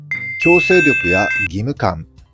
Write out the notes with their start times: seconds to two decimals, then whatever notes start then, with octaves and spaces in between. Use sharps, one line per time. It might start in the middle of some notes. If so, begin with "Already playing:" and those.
0.11 C7
0.42 E7
0.71 G6
1.01 E7
1.30 C7